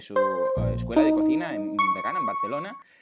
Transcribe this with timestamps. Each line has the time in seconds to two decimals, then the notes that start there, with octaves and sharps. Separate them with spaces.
0.16 C5
0.57 A#1
0.96 D#4
1.79 C#6